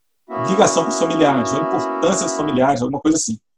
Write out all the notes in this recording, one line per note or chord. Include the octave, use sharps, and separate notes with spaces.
A#3 B3 C#4 E4 F#4 E5